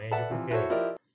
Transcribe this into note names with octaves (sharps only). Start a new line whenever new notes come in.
A4 B4 D5 E5 F#5 A5
C3 E3 F3
E4 F#4 A4 C5 C#5
F3 E4 G4 A#4 D5 D#5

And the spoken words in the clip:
¿eh? Yo creo que,